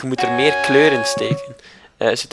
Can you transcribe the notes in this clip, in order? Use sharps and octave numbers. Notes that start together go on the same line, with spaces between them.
F#4 C#5 G#5